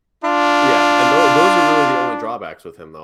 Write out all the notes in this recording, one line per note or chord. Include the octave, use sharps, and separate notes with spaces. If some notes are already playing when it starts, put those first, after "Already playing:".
D4 F4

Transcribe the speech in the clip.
Yeah, and th- those are really the only drawbacks with him, though.